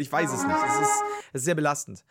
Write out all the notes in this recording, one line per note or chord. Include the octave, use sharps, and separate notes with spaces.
G#3
F#3
C#4
D#4
G#4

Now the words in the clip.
Ich weiß es nicht. Es ist, es ist sehr belastend.